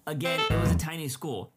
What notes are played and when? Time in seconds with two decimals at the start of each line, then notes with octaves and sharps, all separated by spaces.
0.25 C4
0.38 A4
0.50 G#1 B2
0.66 E2 G3